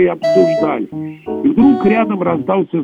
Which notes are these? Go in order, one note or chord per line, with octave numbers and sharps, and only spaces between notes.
D#3 E5
A3 D#4 F#4
D#3
A3 D#4 F#4
B2 F#4
A3 D#4
B2